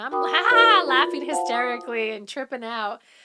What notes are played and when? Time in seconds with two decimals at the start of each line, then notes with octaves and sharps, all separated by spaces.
0.11 F#4 A#4 G5 B5 D6 D#6
0.51 E4 F#4 A#4 B4 D5 E5
0.87 F4 B5 A6
1.31 C5 F5 F#5 A5
1.54 D#6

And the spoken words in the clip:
I'm ha, laughing hysterically and tripping out.